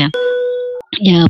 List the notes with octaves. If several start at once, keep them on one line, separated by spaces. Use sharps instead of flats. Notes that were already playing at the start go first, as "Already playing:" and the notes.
B4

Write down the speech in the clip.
ya. Ya